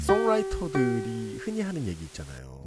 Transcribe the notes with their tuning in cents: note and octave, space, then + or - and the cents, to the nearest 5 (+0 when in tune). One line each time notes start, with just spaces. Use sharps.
G4 -25
G4 -35